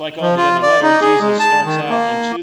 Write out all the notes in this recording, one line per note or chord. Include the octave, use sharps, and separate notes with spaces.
F3
F4
D5
D#4
G#4
G#3
A5
D#3
A#3